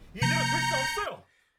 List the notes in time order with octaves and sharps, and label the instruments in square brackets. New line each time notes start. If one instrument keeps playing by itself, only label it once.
[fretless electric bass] C3 F3 A#3 [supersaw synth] A#5 G6 C#7